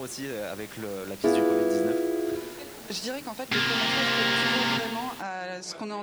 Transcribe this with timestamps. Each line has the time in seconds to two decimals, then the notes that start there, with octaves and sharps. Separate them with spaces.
1.24 B3 E4 F4 G#4
3.52 C3 A#3